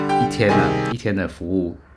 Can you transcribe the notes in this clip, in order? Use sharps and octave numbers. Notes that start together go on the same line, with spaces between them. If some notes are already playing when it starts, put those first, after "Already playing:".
Already playing: D3 G3
G4 G5
C3 D#3 G3 G#4 G#5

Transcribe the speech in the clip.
一天呢、啊，一天的服务，